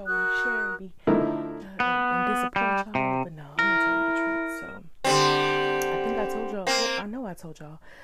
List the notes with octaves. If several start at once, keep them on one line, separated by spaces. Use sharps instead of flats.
F#4 A#4 D#6 F#6
D3 F3 A3 D#4 E4 A#4
B3
G3
C3
E4 A#4
D3 G3 C4
A#3 C4